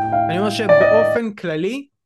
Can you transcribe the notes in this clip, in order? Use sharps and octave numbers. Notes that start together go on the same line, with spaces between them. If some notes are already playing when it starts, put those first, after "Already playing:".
Already playing: A2 G5
F5
D5
D#5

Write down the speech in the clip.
אני אומר שבאופן כללי,